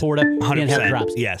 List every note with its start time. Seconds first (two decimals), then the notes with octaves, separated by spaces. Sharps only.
0.22 D4 A6
0.37 A4
0.53 D4
0.69 A4
0.75 G6
0.84 D4 A6
1.00 F4 A4